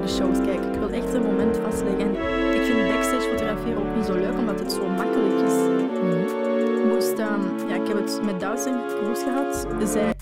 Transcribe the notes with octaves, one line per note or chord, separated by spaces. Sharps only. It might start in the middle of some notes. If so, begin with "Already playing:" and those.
Already playing: E3 G3 C4 F4 A4
D#3 F#3 A3 C4
C4 E4 A4 C#5 E5
D3 F#3 A3
E3 G3 C4 F4 A4
A#3 D4 F#4 A4 C#5
A3 C#4 E4
C#4 F4 G#4
D3 F3 A3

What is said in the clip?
de shows kijken. Ik wil echt een moment vastleggen. En ik vind backstage fotograferen ook niet zo leuk, omdat het zo makkelijk is. Hm. moest, ehm, ja, ik heb het met Doutzen Kroes gehad. Zij